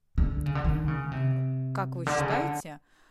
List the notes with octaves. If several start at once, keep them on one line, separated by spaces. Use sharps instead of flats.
D3
C#3
D3
D#3
C#3
C3
D3
C#3
D3